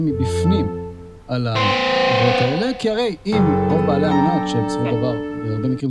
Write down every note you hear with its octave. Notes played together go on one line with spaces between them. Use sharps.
F2 A4
B3 C5
F#1 A4
B3
D4 G5 A#5